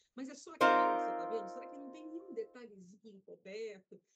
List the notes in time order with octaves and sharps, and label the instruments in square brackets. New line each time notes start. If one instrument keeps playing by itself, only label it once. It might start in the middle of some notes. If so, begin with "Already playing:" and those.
[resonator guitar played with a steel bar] C4 D#4 F4 A#4 C5 D5